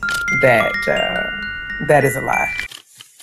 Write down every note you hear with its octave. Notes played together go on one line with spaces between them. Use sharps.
F6
C7
D6
A#6
F7
F#6
F#6
A#6
B6
D7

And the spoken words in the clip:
that uh, that is a lie.